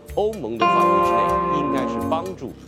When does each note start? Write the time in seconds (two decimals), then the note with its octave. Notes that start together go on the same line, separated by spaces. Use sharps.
0.62 F3 G3 F4
1.63 A#2 C#3 C#4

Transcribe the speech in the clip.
欧盟的范围之内，应该是帮助